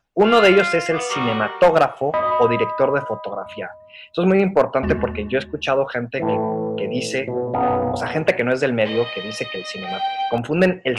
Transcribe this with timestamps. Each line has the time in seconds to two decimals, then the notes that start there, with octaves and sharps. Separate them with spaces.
0.23 F4 F5
0.91 B3 D6
1.10 G3 F#4 A#4
2.14 D#5 B5
4.83 D#2 G#3 F#4 A6 E7
6.19 A2 E3
7.28 B2
7.54 B1 F#2 B3 D#5 F5
8.85 D#5
9.85 G5